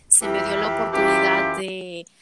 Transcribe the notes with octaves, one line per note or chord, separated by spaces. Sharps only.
F2 E3 G4
F#2 E3 F4 G4